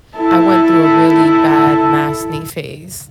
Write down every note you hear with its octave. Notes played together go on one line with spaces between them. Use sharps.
E4 A4